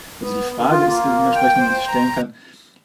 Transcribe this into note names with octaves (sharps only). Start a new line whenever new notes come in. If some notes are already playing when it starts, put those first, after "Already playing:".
B3
D3
F4
A#3
G5
C5
A#5